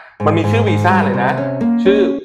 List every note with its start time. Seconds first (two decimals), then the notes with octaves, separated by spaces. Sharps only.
0.20 G#2
0.44 G#2
0.67 G#2
0.90 G3
1.14 C3
1.38 C#4
1.61 A#3
1.85 C#4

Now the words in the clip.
มันมีชื่อวีซ่าเลยนะชื่อ